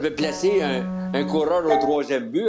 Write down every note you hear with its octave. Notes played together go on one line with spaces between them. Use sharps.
F#3
G#4 E5 G5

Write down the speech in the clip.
placer un, un coureur au troisième but.